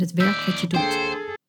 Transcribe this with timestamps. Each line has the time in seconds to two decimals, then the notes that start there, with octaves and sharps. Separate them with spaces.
0.20 D#2 D5 E6 G6 B6
0.74 D#2 D4 G#4 A4 C5 G5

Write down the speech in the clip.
het werk wat je doet.